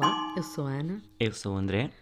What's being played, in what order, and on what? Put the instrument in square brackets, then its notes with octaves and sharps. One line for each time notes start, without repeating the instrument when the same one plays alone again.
[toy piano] D#4 G#5 C6 D6 D#6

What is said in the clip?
Olá, eu sou a Ana. Eu sou o André.